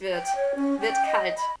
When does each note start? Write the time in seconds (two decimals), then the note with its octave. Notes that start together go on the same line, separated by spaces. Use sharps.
0.14 G5
0.35 C#5
0.55 C#4
0.79 G5
1.06 D#5
1.37 B5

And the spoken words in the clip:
wird, wird kalt.